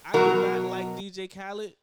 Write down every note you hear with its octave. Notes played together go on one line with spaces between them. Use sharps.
B2 F#3 F#4 A#4